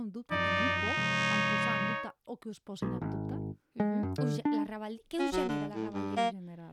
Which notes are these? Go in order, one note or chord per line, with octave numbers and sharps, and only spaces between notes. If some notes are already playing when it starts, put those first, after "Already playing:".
F#2 F3 D#4 D5
C3 F3 G#3 C#5
B1
G#1
G#3
F#2
D3
D4
C#4
F#3
D3
A2
G2
A#3